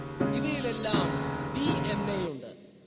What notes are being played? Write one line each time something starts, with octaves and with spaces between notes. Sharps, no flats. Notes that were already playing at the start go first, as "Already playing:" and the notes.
Already playing: D#2 C#3
D#2 C#3 G#3 C#4
F1 D#2 C#3
F1 D#2 C#3